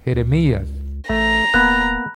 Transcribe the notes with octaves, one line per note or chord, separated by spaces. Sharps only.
C#2
A1 A3 A#5
D1 A#3 B3 B5 F#6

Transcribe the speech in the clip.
Jeremías.